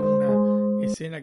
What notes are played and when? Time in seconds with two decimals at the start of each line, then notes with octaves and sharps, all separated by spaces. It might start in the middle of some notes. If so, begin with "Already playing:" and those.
Already playing: G#3 C5
0.29 G#3